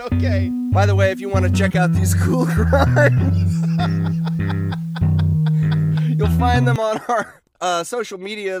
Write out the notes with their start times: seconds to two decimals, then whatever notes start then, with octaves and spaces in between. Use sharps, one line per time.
0.12 F#2 B3
0.72 G2
1.34 F#2 B3
1.54 F#3
1.74 E3
1.94 F#2
2.57 E2
2.86 B2
3.17 F#2 E3
3.79 G2
4.39 G2
5.01 F#2 D#3
5.62 G2
6.23 E2 E3
6.39 C4
6.54 C3 B3